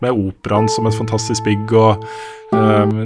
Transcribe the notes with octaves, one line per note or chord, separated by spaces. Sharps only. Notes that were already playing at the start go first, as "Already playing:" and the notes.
A4
A2
A3 G4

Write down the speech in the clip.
Med operaen som et fantastisk bygg, og Um,